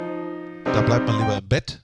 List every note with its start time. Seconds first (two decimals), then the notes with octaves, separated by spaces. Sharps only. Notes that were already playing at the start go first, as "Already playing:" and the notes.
Already playing: F3 D#4
0.66 C3 G3 C4 D#4
1.09 C6
1.21 G5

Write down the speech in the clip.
da bleibt man lieber im Bett.